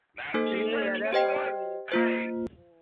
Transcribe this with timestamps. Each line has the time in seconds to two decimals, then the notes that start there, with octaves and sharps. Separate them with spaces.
0.34 A#3 D#4 A4 C5
1.13 G4 C5 D#5 G5
1.92 A#3 F4 C5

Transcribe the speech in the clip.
Now she Yeah, turned that's what I 21. Hey,